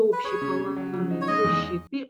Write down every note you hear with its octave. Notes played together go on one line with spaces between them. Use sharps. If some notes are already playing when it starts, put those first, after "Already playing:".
B4
G#4 C#5
C#3
C#3
F#3
C#3
D#4
C#5
G#3 D#5
E2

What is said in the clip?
общие положения защиты.